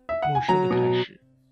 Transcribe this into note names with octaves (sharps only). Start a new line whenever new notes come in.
E5
F#5
G#5
F#3 A#5
B2